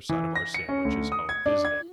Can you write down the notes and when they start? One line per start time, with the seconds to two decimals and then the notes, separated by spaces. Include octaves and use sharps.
0.09 E3
0.36 A#6
0.54 C#7
0.69 C#4
0.85 D2
1.12 D#6
1.29 G#6
1.46 D4
1.65 G#6